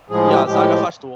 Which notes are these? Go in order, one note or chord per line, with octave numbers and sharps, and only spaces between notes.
A2 F3 G#3 G#4
G4
A2 F3 G#3 G4